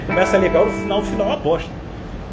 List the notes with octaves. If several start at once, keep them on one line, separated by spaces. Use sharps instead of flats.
G3 E4 A4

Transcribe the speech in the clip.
Começa legal, no final, no final é uma bosta.